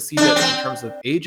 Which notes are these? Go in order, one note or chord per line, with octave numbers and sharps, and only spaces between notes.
D4
C4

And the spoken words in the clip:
see that in terms of age